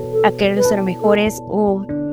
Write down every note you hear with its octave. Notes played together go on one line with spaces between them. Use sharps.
A4
B4
A4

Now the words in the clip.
a querer ser mejores o